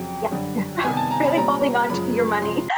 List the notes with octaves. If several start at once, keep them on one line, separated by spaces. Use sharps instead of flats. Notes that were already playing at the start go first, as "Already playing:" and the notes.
Already playing: F2 C#3 F#3 G5
F#2 D3 G3
C3 D#3 G3 B3 G#5
A5
A#5
B5
A#2 G3 C4 A#5
F#2 C#3 F3 G#3 B5
C3 F3 G#3 C6